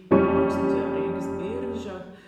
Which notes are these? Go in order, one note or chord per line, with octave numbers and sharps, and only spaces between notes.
F#1 F2 G3 C#4 C#6